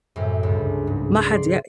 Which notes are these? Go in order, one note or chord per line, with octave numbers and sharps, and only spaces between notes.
F#2 A2 C3
C#2 G2
G#2
D5 C6